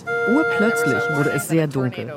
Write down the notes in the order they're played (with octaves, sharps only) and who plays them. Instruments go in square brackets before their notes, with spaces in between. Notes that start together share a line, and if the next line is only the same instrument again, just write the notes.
[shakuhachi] A#4 [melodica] F5